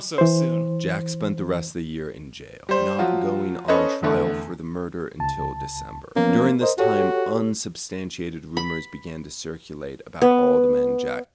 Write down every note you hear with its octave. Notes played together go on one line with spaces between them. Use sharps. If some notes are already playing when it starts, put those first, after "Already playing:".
E3 C5
G3 C5
F3 F#3 F4 F#4
C#4 A4 B4 C5 D#5
E2 D3 A3
C#2 A5
F3 A#3 B3 C#4
A#4 C5 D#5
F#4 G4 A4 C#5
B5
B3